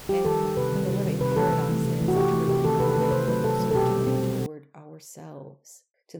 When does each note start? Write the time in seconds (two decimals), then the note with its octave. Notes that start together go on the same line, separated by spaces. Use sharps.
0.09 G3 G4
0.25 D#3 A4
0.41 G3
0.57 C3 B4
0.72 D#3 G3
0.89 C3
1.05 D#3 G3
1.21 C3 B4
1.32 B4
1.36 E3 A3 A4
1.53 C3
1.69 E3 A3
1.85 C3
2.01 E3 A3
2.08 F#4
2.16 C3 G4
2.31 E3 A3
2.47 C3 G4
2.64 D#3 A3 A4
2.80 C3 B4
2.90 A4
2.96 D#3 A3 B4
3.11 C3 C5
3.27 F#3 A3 B4
3.44 C3 A4
3.59 F#3 A3
3.71 A4
3.75 B2 G4
3.91 G3
4.07 B2 C4
4.23 G3